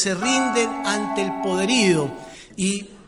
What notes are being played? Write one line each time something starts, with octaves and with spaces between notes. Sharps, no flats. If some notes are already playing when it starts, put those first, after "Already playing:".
C#4 E5 F#5 G5 A5 C#6 E6